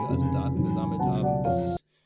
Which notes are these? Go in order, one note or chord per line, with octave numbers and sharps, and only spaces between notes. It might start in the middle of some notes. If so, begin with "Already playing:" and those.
Already playing: G#5 B5
F1 F2 C#3 F3
A1 G#2 F#3
C#2 B2 F#3 F#5 A5
D5 F#5
F2 F3 C#5 F5